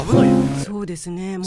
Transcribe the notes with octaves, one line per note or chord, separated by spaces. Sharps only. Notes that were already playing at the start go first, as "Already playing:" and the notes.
C#3 G#3 C4 F4